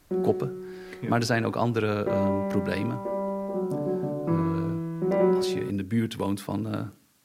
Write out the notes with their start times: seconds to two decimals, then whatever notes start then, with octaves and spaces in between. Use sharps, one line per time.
0.11 F#3
2.06 G3
3.05 G3
3.49 G3
3.54 F#3
3.71 D3
3.86 F#3
4.03 D3
4.27 E3
5.02 F#3
5.11 G3
5.20 F#3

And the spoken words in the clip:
koppen. Ja. Maar er zijn ook andere um, problemen. Als je in de buurt woont van